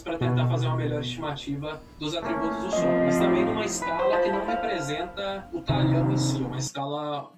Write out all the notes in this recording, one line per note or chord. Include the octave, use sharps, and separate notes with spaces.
B2
A3 A#3 C#4
F3 C4 F4 D#5
A2 D#4 F4 G4
B4
C5
F3
E4
F5
C3 D#3